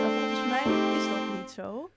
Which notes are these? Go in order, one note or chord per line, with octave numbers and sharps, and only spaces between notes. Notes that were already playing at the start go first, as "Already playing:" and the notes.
Already playing: A3 C4 D4 A4 C5
A3 D#4 G4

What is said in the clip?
Maar volgens mij is dat niet zo.